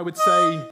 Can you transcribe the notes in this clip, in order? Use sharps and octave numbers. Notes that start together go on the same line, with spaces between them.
D#5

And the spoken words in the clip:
would say,